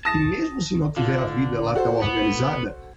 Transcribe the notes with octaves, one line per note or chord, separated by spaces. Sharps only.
A5 D#6 A#6 E7
D3 F4
F#4 A4 C5
B3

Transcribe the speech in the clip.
E mesmo se não tiver a vida lá tão organizada,